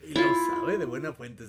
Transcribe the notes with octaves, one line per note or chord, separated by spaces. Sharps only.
E4 F4